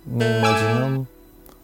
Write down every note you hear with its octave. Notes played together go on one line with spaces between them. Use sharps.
A3
G#5 D6 E6